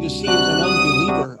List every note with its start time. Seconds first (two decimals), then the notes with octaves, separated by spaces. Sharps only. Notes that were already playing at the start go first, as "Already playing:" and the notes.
Already playing: D2 C3 G3 D4 F#4
0.26 D2 C3 G3 D4 F#4 F#6
0.67 D#6
1.08 C3 G3 D4 F#4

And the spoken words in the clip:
to see as an unbeliever.